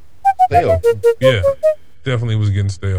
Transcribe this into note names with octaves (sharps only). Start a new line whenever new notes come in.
G5
F#5
F5
E5
A#4
A#4
C5
C#5
D#5